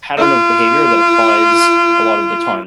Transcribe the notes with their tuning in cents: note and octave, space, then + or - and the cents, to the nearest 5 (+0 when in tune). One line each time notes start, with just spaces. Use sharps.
F4 -35